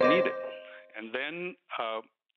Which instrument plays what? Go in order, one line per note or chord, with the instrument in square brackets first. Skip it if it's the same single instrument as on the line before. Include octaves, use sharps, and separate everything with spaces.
[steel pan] C5 [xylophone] D#5 D6 A#6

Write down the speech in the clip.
needed. And then uh,